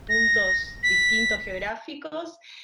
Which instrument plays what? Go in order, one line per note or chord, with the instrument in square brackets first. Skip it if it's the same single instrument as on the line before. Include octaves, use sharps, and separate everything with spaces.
[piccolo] A#6
B6